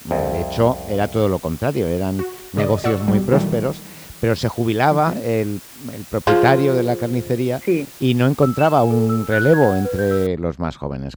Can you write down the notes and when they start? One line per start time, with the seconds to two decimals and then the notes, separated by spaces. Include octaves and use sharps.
0.11 C2 F2
2.19 F#4
2.56 A#1 C#3 D5 D#5
2.84 F#4 D5 F#5 C#6 E6
3.07 B1 B2 G3
3.31 B2 D#3 E3 F#3 G3 A3
6.27 F3 F4 G#4
8.43 E6
8.59 E7
8.76 G#5
8.91 A4
9.09 E6
9.32 F#6
9.53 G#6
9.65 F#5
9.85 B4
9.99 G6
10.11 E6